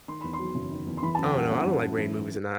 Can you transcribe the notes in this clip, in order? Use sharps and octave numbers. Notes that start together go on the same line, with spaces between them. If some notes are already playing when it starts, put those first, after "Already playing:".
D#3 C6
E2 B5
C6
F#3
F#1
D#3
E2
C6
E3 B5
A5
F#2
G5
G3 F#5
G1 F#5
E3
F#2
E3